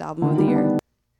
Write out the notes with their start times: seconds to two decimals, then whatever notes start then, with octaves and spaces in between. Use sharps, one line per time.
0.22 D3
0.30 D#3
0.38 G3
0.48 B3
0.56 D4